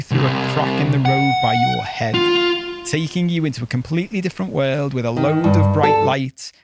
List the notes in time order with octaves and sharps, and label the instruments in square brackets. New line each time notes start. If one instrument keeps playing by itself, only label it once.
[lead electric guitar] C2
F#5
F4
[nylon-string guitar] D#3
G2
A4